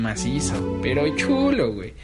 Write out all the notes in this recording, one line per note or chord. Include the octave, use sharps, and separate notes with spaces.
F#3 A4
F#2
B4
A3
F#2 C5
F#3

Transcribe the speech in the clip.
macizo. Pero chulo, güey.